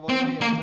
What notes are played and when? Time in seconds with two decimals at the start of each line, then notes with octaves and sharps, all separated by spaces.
0.09 C4
0.41 A#3